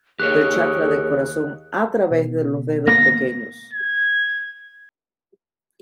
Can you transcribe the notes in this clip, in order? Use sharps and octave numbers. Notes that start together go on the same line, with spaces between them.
D#2 G4 G#4 A#4 C#5 F#6
B2
G#1 A#3 B3 A#6
G#6